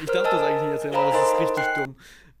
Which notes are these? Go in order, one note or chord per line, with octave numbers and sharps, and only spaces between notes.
A#4 C5 F6
A#4 D#5 G#5 A5 E6
A4 C5 F5 G#5 A#5 B5
D#4 A#4 C5 D#5 G#5 C6
G5 F#6 C7